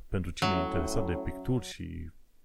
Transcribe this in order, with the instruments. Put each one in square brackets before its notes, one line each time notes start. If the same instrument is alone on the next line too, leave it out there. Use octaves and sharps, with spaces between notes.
[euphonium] A2 [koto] F#3 [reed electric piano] C#4 C#5 E5